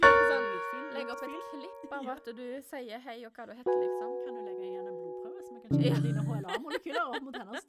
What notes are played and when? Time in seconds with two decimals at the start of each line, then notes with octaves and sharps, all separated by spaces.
0.03 A#4 C#5 C#6 F#6 A6
3.66 F#4 B4 G#5
5.71 C#3 E3 D4